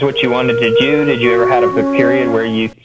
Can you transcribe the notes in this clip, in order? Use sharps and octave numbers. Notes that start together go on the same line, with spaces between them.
A#4
F#4
C#4